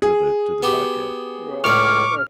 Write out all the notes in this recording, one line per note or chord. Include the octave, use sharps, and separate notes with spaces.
G#4
B3 F#4 G4
C#2 A2 D5 C#6 D6 F6